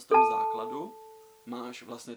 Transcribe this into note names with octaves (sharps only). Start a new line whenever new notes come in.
A4 A5